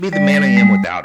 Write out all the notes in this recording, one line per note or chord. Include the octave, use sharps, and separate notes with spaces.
G3 D5
G3
G#3